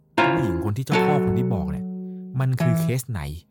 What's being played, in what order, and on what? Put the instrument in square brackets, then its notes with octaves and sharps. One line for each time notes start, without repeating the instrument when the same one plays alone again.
[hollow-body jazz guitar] C#4 E4 F4 C5 A#5
F#3 F#4 A4
E3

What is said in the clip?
ผู้หญิงคนที่เจ้าพ่อคนที่บอกเนี่ยมันคือเคสไหน